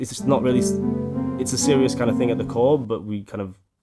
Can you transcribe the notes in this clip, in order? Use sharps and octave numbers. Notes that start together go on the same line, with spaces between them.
F#2 C#3 G3 A3
G3 A3
A3 B3
A#3 C4
B3 C#4
A#3 C4